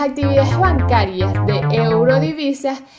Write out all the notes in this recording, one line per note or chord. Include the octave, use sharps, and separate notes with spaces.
G2
G#2
A#2
E2
F2
F#2
G2
G#2
C#3
D3
D#3
E3
D#3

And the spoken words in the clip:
actividades bancarias de eurodivisas